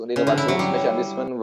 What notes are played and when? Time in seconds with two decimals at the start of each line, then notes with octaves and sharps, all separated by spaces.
0.16 C#3
0.27 D3
0.38 E4
0.48 F#3
0.59 G3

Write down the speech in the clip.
und Innovationsmechanismen,